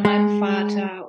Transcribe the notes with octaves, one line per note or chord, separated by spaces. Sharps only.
G#3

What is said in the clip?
meinem Vater.